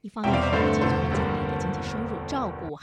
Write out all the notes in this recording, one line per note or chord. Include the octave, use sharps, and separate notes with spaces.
E1 E2 C3 G3 C4 E5 G5
D5 F5
C5 E5
G2 D3 A3 C4 A4 C5
E1 D2 C3 E3 A4 C5
G1 F2 D3 G3 A#3